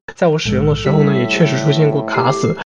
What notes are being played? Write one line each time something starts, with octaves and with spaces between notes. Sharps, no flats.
A#1 G#2 A4
A2 G3 B6
G4 C7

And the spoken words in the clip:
在我使用的时候呢，也确实出现过卡死。